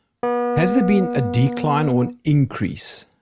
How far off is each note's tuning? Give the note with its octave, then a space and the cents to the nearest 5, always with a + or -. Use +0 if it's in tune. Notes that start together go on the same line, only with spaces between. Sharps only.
B3 -35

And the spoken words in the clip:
has there been a decline or an increase